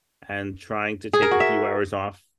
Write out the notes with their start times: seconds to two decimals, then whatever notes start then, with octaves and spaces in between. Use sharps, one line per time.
1.13 G#4
1.22 A#4
1.31 F#4
1.40 E5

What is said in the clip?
and trying to take a few hours off